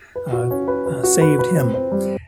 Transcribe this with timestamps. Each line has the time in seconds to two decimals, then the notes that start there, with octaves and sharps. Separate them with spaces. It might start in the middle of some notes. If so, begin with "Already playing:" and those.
0.16 B4
0.33 F#4
0.51 C#4
0.68 B4
0.86 B4
1.03 F#4
1.21 B4
1.39 B4
1.57 C4
1.74 C4
1.92 G3